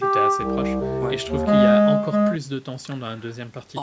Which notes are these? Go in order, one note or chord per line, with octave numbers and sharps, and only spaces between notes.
G4
C2
C3
D#2
G#3
G#3